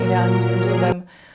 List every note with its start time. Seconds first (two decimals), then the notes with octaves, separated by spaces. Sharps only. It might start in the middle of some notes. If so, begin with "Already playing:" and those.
Already playing: A#2 F#3 A#4
0.62 G#4